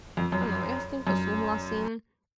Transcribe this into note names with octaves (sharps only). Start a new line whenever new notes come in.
F2
F#2
F#2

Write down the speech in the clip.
Áno, ja s týmto súhlasím.